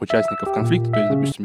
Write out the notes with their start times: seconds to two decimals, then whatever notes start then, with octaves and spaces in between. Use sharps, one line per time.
0.10 E5
0.28 E6
0.46 G4
0.61 A#2
0.93 E5
1.10 C#3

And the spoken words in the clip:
участников конфликта. То есть, допустим,